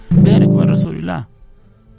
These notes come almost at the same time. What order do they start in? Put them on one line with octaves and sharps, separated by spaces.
F3 D3 G3 A#2